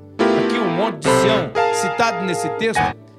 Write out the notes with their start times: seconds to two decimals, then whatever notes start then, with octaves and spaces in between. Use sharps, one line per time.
0.19 A3 B3 E4 F4 G4 A#4
1.04 B1 C3 A4 C5 B5
1.55 G#4 A#4 F5 A5
2.75 G1 D#2 F#5 G#5 A#6